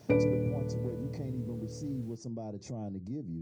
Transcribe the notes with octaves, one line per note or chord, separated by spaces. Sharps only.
D#1 D4 B4 D7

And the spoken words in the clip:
to the point to where you can't even receive what somebody trying to give you.